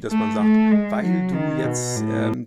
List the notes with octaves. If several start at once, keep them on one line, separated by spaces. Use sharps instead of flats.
A3
A3
G#3
F#3
D#3
B2
A2